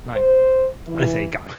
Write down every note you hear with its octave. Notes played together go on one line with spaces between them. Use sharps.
C5
E3